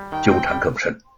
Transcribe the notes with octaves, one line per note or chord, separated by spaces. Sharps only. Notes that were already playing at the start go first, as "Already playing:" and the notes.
Already playing: G3
D#3 G5
C4
G3